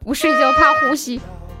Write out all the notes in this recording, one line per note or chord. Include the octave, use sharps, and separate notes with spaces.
D#5